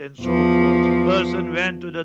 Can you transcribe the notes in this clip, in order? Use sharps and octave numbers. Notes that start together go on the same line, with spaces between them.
E2 F3